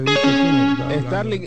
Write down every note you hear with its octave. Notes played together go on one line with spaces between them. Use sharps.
G#4
C#5
C#4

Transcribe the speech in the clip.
dice? ¿Quién es? Starling,